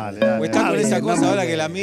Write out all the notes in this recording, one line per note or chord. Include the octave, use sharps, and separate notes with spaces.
A3 C#5
C#4 E4
A3
C#4 E4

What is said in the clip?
Dale, dale. O está con esa cosa ahora que la No, sí.